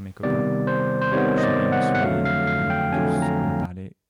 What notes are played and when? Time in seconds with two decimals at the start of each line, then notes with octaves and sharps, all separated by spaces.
0.23 C3 D#3 G3 B3 D5
0.67 C5
1.02 C5
1.12 C3 D#3 G3 B3 C#5
1.38 D#5
1.43 D5
1.72 F#5
1.95 F#5
2.02 F2 D3 F#3 A3 F5
2.25 F5
2.47 F5
2.70 G5
2.93 F2 D3 F#3 A3 G#5
3.22 A#5